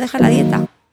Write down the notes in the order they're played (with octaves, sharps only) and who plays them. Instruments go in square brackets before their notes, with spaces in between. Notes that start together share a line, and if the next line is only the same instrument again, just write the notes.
[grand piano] D#3 F#3 A#3 D#4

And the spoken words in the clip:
dejas la dieta?